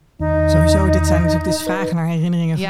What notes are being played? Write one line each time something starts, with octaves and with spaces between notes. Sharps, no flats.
E2 D#3 D#4
B4